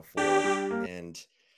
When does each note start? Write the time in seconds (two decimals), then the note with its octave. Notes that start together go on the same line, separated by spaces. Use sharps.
0.17 D4 G4
0.44 G3
0.71 A#3